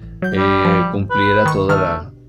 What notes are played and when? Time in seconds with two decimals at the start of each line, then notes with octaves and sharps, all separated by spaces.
0.22 F#3 G6
0.38 G3
0.65 F3
1.11 B4
1.45 D#3 C#6
1.69 D#3 A3 F6